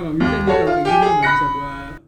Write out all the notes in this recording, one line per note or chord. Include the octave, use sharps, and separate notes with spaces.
D#2
F#4 A4 C#5
F4
G4 G5 G#5
G#4
B5 F#6 A#6 C#7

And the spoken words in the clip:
nggak bisa nih kalau kayak gini nggak bisa gue